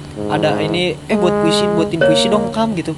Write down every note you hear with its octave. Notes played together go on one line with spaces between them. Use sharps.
G#2
G#3
A#3 C#5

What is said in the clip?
ada ini eh buat puisi buatin puisi dong kam gitu.